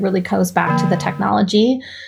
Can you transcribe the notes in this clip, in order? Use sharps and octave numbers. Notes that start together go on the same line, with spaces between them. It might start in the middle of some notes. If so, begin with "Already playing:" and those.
D3 F3 A#3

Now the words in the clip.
really goes back to the technology